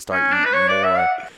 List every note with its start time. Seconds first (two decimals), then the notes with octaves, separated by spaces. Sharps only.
0.12 C#4
0.33 D4
0.45 B4
0.53 C#5
0.68 D5
0.84 E5
0.98 F#5